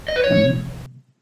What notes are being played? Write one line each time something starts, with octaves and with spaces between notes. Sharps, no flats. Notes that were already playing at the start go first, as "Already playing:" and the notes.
D#5
B4
C#5